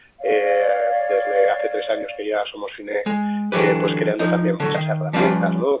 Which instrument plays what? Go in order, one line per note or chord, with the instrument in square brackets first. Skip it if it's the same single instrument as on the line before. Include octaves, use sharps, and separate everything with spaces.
[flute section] C#5 D5 F5
[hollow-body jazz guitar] G#3
D3 E3 F#3 G4 B4
F3 D#4
D3 F#3
D#3
F3 G3 C#4 B4 F5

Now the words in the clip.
Eh, desde hace tres años que ya somos FINEC, eh, pues creando también muchas herramientas, ¿no?